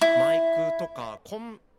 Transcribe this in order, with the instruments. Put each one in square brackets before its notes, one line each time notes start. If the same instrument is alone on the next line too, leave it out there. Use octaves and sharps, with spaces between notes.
[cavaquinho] E4